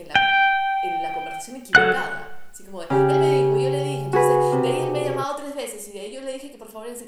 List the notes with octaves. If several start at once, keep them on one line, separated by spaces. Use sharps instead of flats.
G5
F#3 A4 F#5 F#6
C#3 G4
F#4 G#4 B4
C3